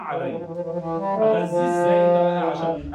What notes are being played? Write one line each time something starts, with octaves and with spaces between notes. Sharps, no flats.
E3
F3
E3
F3
E3
F3
E3
F3
E3
G3
A3
F3
F3
E3
E3